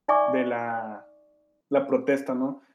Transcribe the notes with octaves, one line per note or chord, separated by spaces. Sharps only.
D#4 D5 E5 G#5 C#6 D6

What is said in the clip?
de la, la, protesta, ¿no?